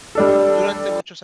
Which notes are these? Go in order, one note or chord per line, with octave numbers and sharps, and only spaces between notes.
G3 D4 A4